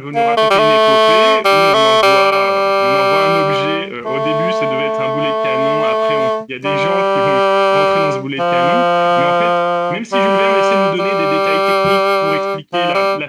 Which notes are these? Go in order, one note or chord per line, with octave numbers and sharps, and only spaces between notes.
A#3
A3
G3
A3
G3
A3
G3
G3
A3
G3
F3
G3
G3
F3
G3